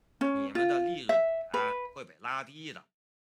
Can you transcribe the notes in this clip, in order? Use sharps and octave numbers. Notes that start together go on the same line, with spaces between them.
C#4
F4
E5
B4